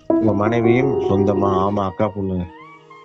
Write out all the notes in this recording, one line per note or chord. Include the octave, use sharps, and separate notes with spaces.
E4
E4
F4
F#4
G#4
G4
F#4
G4
F4
F#4
G4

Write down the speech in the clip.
உங்க மனைவியும் சொந்தமா ஆமா அக்கா பொண்ணு